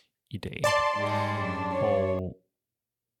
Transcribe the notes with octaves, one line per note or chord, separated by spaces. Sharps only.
D5 A5 C6
G#2 G3 G#3
F#2 D4
C#5